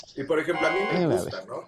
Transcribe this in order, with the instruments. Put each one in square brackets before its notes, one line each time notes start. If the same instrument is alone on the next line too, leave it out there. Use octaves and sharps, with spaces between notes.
[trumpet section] B4 C#5 F#5 [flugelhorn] G5 [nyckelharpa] C6